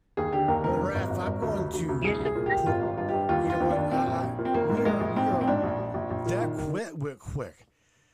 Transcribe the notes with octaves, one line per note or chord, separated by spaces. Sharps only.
D#2 G#4
D3 G4
D#2 A#4
F1 A#4
G2
G#1
G#1
G#1
D2
D2
D2
D2
C2 G#4
C2
G#4
A#2
G4
A#2
G#1 F4
G#1
G2 F4
G4
G2
D#2 F4
D#2 F4
D#2
D4
D#2
A#2 C4
A#1
A#1
A#2
C4
A#1 A#3
G#2
A#3
A#1 G#3
A#1
G#2 C4
A#1
C4
G#2 D4
A#1
A#1
A#1
A#1
A#2
D#3
D#3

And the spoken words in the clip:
Well, Raph, I'm going to you're put. You know what? I, I we are we are that quick quick quick.